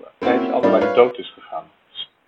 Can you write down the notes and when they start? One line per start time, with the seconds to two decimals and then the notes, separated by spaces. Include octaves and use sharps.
0.22 A#3 C4 C#4 E4 F#4
0.63 G3 A#3 D4 D#4 F4
0.81 B4 C#5 F5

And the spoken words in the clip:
nee, die andere waar hij dood is gegaan.